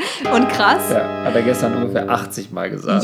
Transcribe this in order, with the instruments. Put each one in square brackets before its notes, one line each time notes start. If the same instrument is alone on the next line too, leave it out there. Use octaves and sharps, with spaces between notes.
[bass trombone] G2 [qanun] G#3 [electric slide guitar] G#4 G5 [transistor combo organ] D#5 E5 G#5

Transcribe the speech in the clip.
Und krass. Ja. Hat er gestern ungefähr 80 Mal gesagt.